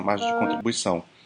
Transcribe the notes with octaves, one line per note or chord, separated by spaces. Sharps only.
A#3
D#4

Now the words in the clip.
margem de contribuição.